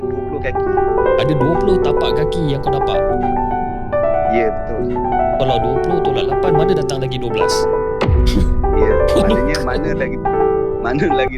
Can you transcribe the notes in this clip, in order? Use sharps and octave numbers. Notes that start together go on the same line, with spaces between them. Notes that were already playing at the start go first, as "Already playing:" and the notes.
Already playing: B2 F#3 G4
G4
F#4
G4
A4
B4
C5
B4
B2 F#3 B4
G4
F#4
A4
B4
A4
G4
G4
D5
B2 G3 F#5
G5
A5
F#5
D5
E5
F#5
F#5
E5
B2 F#3
A5
G5
F#5
E5
E5
G5
A4
F#4
G4
G4
F#4
G4
C3 F#3 A4
G4
A4
B4
A4
A4
B4
B2 F#3
G4
A4
B4
C5
D5
D5
G4
B4
A2 E3 G3
G4
A4
G4
G4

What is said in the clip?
20 kaki. Ada 20 tapak kaki yang kau dapat. Ya, betul. Kalau 20 tolak 8, mana datang lagi 12? Ya, Aduh. maknanya mana lagi mana lagi